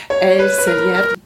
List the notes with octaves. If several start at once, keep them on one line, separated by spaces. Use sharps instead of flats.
C#5
B4
B4
A#4
A#4